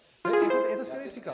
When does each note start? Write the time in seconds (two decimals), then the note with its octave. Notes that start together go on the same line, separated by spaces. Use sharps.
0.25 F4
0.33 G#4
0.42 E4
0.50 C5